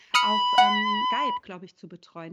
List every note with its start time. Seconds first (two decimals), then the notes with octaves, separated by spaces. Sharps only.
0.15 B5 D#6 F6 C#7
0.58 F#5